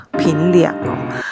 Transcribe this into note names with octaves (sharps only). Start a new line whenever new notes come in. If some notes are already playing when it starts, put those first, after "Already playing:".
G2 D3 D#4 F4
C#2 B2